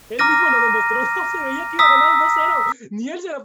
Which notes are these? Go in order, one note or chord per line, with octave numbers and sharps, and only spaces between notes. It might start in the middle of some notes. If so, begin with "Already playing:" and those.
A#5 D6 F6 A#6 D#7
A#5 D#6 E6 B6